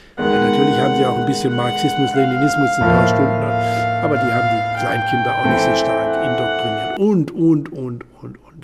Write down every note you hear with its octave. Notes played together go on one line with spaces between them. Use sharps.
D#3 G#3 B3 F#5
F#5
F5
A2 F3 A#3
F5
F5
G5
E3 A3 C4
F#5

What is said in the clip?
natürlich haben sie auch ein bisschen Marxismus, Leninismus, ein paar Stunden, aber die haben die Kleinkinder auch nicht so stark indoktriniert und, und, und, und, und.